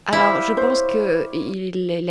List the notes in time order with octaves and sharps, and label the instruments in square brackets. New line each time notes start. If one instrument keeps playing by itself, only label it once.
[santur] G3 C5 F5 [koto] E4
[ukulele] C5 [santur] C#5